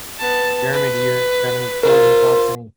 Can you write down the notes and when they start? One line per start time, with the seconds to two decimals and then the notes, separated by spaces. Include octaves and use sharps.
0.19 B3 A5
0.73 B4
1.83 F4 A#4 C5